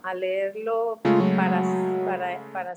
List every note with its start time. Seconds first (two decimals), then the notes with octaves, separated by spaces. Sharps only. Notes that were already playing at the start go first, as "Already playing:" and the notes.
1.05 C#3 G#3 A3 F4
1.20 F#3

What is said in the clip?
a leerlo para, para,